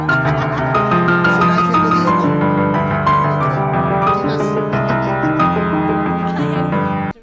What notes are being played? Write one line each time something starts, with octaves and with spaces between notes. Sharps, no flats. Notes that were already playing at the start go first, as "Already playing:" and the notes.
Already playing: D#2
C3 F6
D2
D2
C3
G#3 D#6
F3 D#6
F3 F6
G2 F6
F3 D#6
F3 D#6
G#2 D#6
F3 D#6
G2 C6
D3
G2
G2
D2 B5
D2
D2 C6
D2
C3 D6
G3
F2
G3
D6
G#3 D#6
D3
G#3
G#3
C2
C2
G3
D#3
F2 D#6
G#3
D#3
G#3
F2
F2
D3
F2
G2